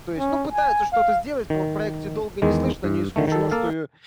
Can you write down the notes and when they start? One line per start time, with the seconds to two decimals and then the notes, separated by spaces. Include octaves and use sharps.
0.18 C#4
0.52 G#5
0.93 F5
1.50 D#3
2.42 E2 D#3 G#3
2.84 G2
3.16 D3 D#3 A3
3.28 D#3 A4
3.51 A#3 A4 F5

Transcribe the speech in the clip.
То есть, ну, пытаются что-то сделать, про проекте долго не слышно, не исключено, что